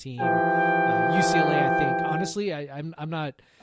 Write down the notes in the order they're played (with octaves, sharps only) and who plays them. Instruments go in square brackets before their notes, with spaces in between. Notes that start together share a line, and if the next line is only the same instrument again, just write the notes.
[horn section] E3 F3 G4 G5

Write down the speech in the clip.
team. Uh, UCLA, I think honestly, I, I'm I'm not